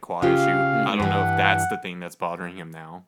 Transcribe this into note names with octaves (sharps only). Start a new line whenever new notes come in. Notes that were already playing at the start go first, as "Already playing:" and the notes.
C#3 F4 G4 F5
G2 E3 F#5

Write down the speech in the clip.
quad issue. I Mhm. don't know if that's the thing that's bothering him now.